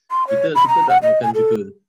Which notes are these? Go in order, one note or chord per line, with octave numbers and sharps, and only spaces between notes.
C6
C#5
B5
A#5
F#5
D#5
G#5
A4